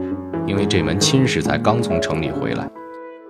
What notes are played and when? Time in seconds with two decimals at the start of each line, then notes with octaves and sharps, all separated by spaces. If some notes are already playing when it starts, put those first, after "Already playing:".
Already playing: F#2
0.11 F#2
0.34 E3
0.56 G#2
0.79 G#2
1.01 D#3
1.23 G#3
1.45 A#2
1.68 G#3
1.90 G#3 C#5 E5
2.12 D#2
2.35 C#3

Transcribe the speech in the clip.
因为这门亲事才刚从城里回来。